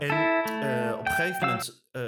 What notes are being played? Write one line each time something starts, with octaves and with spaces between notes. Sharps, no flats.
E4 A4
A3
G5
F#3 F5 E6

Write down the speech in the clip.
En eh, op een gegeven moment